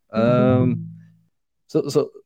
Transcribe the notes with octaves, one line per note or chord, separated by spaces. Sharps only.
G#3
D3
G#3
A2
E3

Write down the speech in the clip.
Uh, så, så